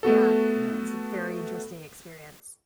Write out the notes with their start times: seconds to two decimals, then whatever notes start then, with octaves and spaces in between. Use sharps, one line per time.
0.03 A3 B3 F#4 A4